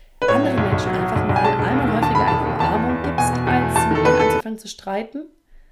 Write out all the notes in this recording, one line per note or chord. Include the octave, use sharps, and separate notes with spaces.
B4
A2 C#5
F#3
B1
B1
F#3
F#3
B1
B1
G#5
G#3 A5
E1
D#2
D#3
D#3 A5
E1 B5
E1 A5
D#2
E2 A5
E2
E2
E2
B2 G#5
B2
E2
A3
E2 A5
D#3 A4
E2 B4
A4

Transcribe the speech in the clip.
anderen Menschen einfach mal einmal häufiger eine Umarmung gibst, als mit ihnen anzufangen zu streiten.